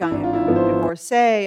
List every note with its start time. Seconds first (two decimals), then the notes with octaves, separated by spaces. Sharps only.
0.02 E4
0.11 G#1 D4
0.24 F4
0.33 E4
0.45 G#2 F3 B3
0.56 C5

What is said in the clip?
I am not a divorcee.